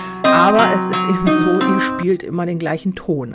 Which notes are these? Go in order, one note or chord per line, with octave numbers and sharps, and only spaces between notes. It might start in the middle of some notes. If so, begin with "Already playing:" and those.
Already playing: F#3
C4 D#5
F#3
F#3
D#4
C4